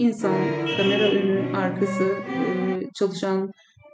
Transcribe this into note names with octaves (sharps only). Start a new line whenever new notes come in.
D3 E3 F3 E4 A#4
B2 F3 C#4
B2 C#4 D4
G3 C#5
B3 C4 G4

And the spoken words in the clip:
insan kamera önü, arkası çalışan